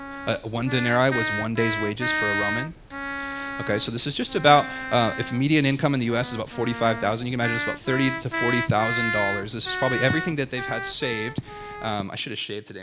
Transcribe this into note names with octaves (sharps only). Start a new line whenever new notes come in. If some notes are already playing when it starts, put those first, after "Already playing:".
Already playing: C#4
D4
D#4
E4
D#4
C#4
C4
B3
A#3
D4
E4
E4
F4
F#4
G4
A4
G#4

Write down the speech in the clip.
Uh, one denarii was one day's wages for a Roman. Okay, so this is just about uh, if median income in the U.S. is about forty-five thousand, you can imagine it's about thirty to forty thousand dollars. This is probably everything that they've had saved. Um, I should have shaved today.